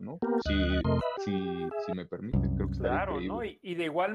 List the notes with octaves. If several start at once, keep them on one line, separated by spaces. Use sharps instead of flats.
A#3 B3 G4 A#4
D2 D#5 F#6
F2 C3 A3 A#4 D#5 C6
B4 D#5 E5 B5
G4
G#4 E5
C2 F#2